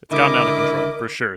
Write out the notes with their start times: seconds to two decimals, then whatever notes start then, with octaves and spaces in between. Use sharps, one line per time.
0.11 C#2 D3 E4 A#4 D#5 D6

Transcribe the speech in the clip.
It's gotten out of control for sure.